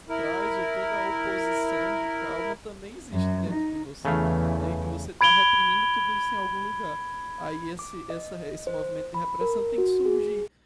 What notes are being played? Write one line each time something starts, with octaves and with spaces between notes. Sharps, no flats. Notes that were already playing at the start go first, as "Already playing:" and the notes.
E4 A#4
F#2
D#4
E2 C#3 E3 A3 F5
B5 G#6 D7 F7 G7
D6
D#5
C5
B5
A#4
F#4
G#4